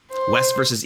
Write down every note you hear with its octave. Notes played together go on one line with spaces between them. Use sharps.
C5